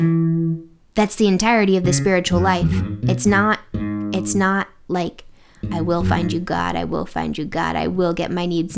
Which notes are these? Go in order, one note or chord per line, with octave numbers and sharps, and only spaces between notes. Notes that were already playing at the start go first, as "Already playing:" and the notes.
Already playing: E3
C#3
F#2
E2
F#2
G#2
B2
G#2
G#2
G#2
F#2
G#2